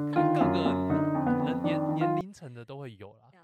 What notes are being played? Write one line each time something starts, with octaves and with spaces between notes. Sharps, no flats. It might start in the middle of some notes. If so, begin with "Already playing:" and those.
Already playing: D3
D#3 F4
F#2
F#2
D3 D#4
F2
B3
F2
D#3 D4
D#3
F4